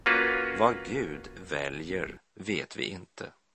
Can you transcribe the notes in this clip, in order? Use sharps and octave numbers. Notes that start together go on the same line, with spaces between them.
A#3 C#4 F4 F#4 B4